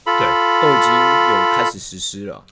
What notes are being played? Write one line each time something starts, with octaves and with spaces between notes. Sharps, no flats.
F4 A4 B5